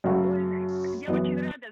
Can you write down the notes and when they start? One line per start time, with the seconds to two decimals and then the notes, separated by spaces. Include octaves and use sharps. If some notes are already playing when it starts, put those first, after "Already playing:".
0.04 F#2 C#3 A3 F#4 A4
1.08 F#2 E3 B3